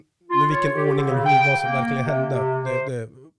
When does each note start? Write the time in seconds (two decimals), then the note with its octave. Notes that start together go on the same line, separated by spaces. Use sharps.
0.30 F4
0.51 C#5
0.75 G4
0.96 D3
1.10 C#3
1.26 G5
1.65 A#3
2.03 C3
2.29 C3
2.66 C5